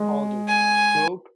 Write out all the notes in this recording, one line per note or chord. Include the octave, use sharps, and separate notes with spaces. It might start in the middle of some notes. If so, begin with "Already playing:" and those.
Already playing: G#3
G#5